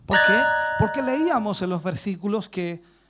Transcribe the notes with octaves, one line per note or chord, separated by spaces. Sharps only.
D5 D#5 A#5 F#6 G#6 A6